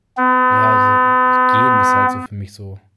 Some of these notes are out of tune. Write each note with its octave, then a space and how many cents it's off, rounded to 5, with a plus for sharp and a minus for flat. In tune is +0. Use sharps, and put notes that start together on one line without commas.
B3 +45